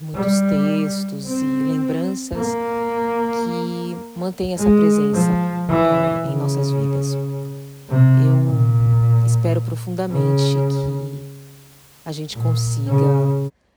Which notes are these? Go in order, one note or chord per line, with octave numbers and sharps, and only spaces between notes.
G3
C4
A#3
G#3
F3
E3
C#3
C3
A#2
C#3
A#2
C#3